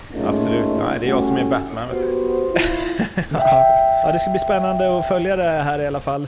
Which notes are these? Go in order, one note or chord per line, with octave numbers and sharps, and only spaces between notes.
A3 A#3 C#4 D#4 F4 G#4
A2 G3 A3 C#4 F#4
B3 F#4 G4 C5
E4 F4
E5 G5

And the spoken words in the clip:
mm. Absolut. Ja. Nej, det är jag som är Batman vet ja. ja, det ska bli spännande att följa det här i alla fall.